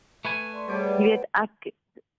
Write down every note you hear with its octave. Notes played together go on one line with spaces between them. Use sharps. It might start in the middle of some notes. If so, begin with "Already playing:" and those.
A3 B4 G#5
D5 C6 C#6
B2 G3 G#4 C5 C#5 G5 D6
C#5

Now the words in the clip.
Jy weet ek